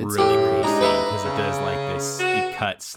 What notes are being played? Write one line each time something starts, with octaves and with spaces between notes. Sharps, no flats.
A2 G4
G#3 D4 D#4 A#5
B4 E5 A#5
C#3
F#4